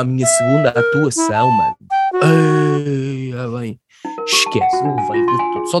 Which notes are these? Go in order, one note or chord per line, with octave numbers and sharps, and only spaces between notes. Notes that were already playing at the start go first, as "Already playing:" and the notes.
E5
A#4
E4
A5
G5
F#4
D#4
A#4
G4
A5
F#5
F#4
D4
G#5
F4
C6
G#5
G#4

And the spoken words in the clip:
a minha segunda atuação, mano. Ai, ah, bem, esquece, eu levei de tudo. Só